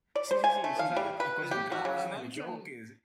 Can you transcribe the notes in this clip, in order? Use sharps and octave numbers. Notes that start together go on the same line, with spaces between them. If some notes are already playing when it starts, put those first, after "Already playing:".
D5
C5
G#5
A3
F5
G3
B4
G4
F#4
C#3